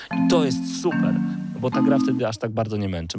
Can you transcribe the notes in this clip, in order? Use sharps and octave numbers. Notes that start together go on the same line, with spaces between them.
F3 A3 C4
D#3 F#3 A#3 C#4
A3 C4 D#4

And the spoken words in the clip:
I to jest super, bo ta gra wtedy aż tak bardzo nie męczy.